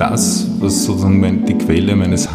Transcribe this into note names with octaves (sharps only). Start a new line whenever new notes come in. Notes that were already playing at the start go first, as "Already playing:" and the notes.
Already playing: A3 B3
F#2 F3 G#3
D4
C#4
F3 G#3 B3 D4
A3
F3 G#3 B3 D4
D3 G#3 D4